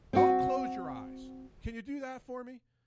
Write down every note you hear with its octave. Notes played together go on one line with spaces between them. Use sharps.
C4 F#4